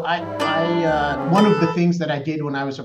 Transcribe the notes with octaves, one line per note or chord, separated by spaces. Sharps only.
G#2 G3 E4
D4 D5
D2 E3 F#6
C#3 C4 C#4
A4 B4
G#4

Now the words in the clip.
so i i uh, one of the things that i did when i was a